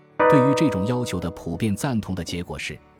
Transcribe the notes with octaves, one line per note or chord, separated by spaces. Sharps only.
D#4 B4 D5